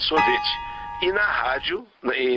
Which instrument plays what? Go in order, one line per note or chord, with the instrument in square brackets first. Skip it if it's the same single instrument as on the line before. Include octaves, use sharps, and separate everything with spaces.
[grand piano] G#5 A#5 D6 B6 D#7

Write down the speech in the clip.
sorvete. E na rádio, na,